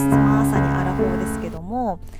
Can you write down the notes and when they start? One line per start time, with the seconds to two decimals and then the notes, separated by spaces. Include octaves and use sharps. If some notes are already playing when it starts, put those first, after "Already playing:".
Already playing: C#3
0.12 C#2
0.55 C#2
0.99 A3